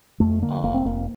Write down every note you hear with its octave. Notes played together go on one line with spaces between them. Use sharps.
F2 A3
D3 A#3
F1 A#3
C4
F1 A#3